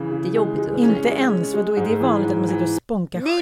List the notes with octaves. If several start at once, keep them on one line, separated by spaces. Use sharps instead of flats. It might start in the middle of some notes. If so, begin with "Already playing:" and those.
Already playing: C#3 E3
C#3
G#3
G#3
C#4
G#3
C#4
G#3
G#2
E3
G#2
E3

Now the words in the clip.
jättejobbigt. att- Inte ens, för då är det vanligt att man sitter och sponkar Nej, själv.